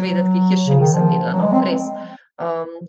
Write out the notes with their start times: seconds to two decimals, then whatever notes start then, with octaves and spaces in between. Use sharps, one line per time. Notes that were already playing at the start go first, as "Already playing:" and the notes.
Already playing: F#3
0.67 C#3
0.80 D#3
0.93 F3
1.33 F#3
1.42 G#3
1.52 C4